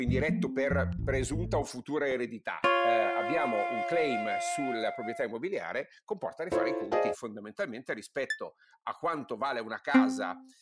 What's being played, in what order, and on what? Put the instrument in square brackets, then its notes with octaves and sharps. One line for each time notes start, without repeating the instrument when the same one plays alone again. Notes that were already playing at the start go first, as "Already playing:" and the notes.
[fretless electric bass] C#2 A#2 E3 G#3
F3 F#3 A3 A#3
C4
F2 F3
D1 A1
G#1 A2
[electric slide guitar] F4 [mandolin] C#5 [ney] F5
[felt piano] E4 F4 A4 C5 C#5
G#4 C5 D5 D#5 F5 A5
[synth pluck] A6
C4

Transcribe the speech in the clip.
indiretto per presunta o futura eredità, eh, abbiamo un claim sulla proprietà immobiliare, comporta rifare i conti fondamentalmente rispetto a quanto vale una casa